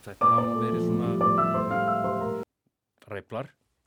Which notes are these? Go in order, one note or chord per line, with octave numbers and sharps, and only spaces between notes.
A#2 D5 D6
A#2 D5 D6
A3
F3
A2
G3
A2 D5 D6
G3 E5 E6
A2 C5 C6
G3 F5 F6
A2 E5 E6
G3 C5 C6
A2 A#4 A#5